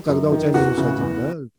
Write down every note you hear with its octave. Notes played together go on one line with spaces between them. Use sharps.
F#2
D#3
E2 F#4
C#3 E3
E2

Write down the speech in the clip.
когда у тебя минус один, да?